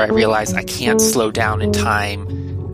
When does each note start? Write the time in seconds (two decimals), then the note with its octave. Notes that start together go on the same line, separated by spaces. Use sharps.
0.11 A3
0.86 A3
1.62 G#3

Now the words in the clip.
I realize I can't slow down in time.